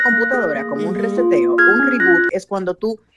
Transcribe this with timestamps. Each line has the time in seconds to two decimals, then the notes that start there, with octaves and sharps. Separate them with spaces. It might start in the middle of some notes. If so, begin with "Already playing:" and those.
Already playing: F#6 A#6
0.13 A#3
0.34 G#4
0.55 A#3
0.76 G#4
0.96 A#3
1.17 F4
1.38 A#3
1.58 G#4 F6 G#6
1.79 C#4
2.00 F4 F#6 A#6